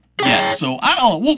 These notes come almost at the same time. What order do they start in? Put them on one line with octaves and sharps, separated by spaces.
G#4 G5 C#5